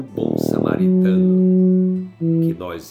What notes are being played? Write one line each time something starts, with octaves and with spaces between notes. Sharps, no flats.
D#1
F#3
E3